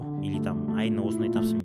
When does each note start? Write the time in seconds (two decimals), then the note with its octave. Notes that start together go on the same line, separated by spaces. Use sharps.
0.01 D3
0.17 G2
0.34 A3
0.51 D4
0.68 A3
0.85 A#2
1.01 E4
1.19 A#2
1.35 A3